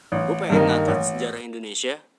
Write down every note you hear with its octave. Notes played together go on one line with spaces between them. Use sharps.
A1
G2 D#3 A#3 D#4
A1